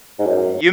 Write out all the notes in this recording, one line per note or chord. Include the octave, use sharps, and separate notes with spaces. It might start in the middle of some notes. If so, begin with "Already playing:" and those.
G#2
F#2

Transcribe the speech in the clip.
You